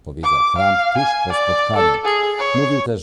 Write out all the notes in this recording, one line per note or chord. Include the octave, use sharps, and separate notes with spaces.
D6
F5
G#5
D5
A4
G#4
C#5